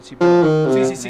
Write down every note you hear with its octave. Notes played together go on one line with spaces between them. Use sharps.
F3
D#3
C3